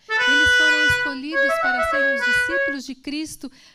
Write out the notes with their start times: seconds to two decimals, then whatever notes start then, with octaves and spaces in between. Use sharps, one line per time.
0.10 A4
0.18 B4
1.34 C#5
1.49 E5
1.63 F#5
1.78 E5
1.92 C#5
2.21 B4
2.50 C#5